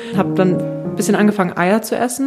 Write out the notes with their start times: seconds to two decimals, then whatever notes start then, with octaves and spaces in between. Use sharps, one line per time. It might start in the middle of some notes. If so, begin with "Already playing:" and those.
Already playing: A#3
0.14 D#3
0.49 C#4
0.85 F3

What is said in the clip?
habe dann ein bisschen angefangen, Eier zu essen.